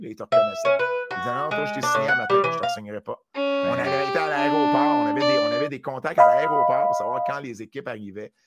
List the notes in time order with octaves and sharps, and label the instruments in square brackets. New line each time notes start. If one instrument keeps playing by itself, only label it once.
[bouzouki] E5
C#4
B4
F#4
G#3
D4
A2
F#5
G3
E3
F5
[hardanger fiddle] C#4
G4
D4
D5
[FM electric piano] D#5 F5 B5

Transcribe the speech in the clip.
Là, il te reconnaissait. Il disait Non, toi, je t'ai signé un matin, je ne te signerai pas. Ben on avait été à l'aéroport, on avait, des, on avait des contacts à l'aéroport pour savoir quand les équipes arrivaient.